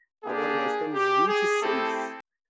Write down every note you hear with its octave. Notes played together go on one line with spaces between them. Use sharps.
A#3 D4 G4 G#4
G4
G#4
A3 C4 E4 G4 A4